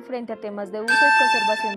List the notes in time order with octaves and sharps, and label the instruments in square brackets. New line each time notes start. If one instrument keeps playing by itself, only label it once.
[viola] A5 [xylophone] G6